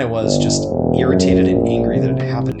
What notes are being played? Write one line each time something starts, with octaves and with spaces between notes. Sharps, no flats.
G1
E1
F#2
A#1
C3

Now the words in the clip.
I was just irritated and angry that it happened